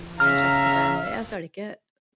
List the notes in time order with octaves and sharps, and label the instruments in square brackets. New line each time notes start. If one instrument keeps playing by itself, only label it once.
[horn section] C#3 A#5 [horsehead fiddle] E5 F5 [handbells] F6